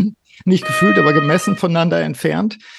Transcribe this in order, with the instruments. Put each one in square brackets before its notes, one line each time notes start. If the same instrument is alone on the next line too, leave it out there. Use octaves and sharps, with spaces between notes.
[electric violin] D#5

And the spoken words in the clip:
Correct. Nicht gefühlt, aber gemessen voneinander entfernt